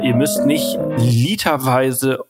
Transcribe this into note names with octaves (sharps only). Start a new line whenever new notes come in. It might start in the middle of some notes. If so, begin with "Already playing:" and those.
Already playing: G#3 E5
D#5
B3 D5
C#5
B4
D#3 C5